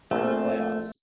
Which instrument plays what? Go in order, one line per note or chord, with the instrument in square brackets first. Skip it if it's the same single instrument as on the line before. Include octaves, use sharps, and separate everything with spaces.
[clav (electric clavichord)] A#1 [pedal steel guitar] A3 [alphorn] C4